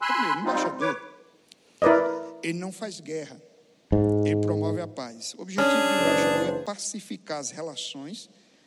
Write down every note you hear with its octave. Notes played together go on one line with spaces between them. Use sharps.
G#5 B5 C6 E6 F#6
G3 C4 D#4 F4
B4 C#5 D6
E4 A#4 B4 D5 D#5
G#2
C#4 D4 G#4
F#1 E3 C5